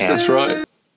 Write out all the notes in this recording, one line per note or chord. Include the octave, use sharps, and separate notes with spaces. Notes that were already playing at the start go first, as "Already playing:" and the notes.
D#4
F4
D#4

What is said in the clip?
And, that's right.